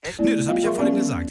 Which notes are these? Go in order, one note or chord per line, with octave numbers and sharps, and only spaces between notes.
A3 B3 E4 D5
G3 B3 F4 D#5 F5 G5
F3 G#4 A#4 E5 C6 C#6
G3 A#3 B3 C#4 D4 D5
B3